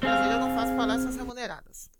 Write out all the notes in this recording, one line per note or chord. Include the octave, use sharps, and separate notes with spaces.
C4 G#4 F5